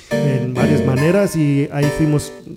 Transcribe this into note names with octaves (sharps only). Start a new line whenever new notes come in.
D3 G3 A#3 D5
F#2 D#3 G3 A3 A#3
D#4 G#5 A5 B5 C6
B3 D4 G4 A4 A#5 B5